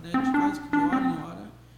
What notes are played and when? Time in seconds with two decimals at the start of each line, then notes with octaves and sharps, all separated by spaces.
0.14 C4
0.34 D4
0.73 D4
0.92 C4